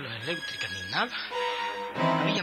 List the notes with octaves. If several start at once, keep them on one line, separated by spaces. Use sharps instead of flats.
G#6
B4 A#5
D#3 E3 C4 C#4 D#4 E4